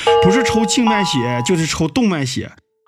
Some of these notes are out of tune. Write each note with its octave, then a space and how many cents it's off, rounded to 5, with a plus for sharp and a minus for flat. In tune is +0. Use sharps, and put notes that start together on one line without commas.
A#4 -5 G#5 +15
G#5 +0 B5 -5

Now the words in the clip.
不是抽静脉血，就是抽动脉血。